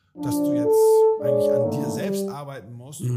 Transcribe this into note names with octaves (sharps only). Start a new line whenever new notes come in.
F3 D4
A4
G#3 D4 G#4 C#5 D5
A2 D3 D#3 A3 A#3
G3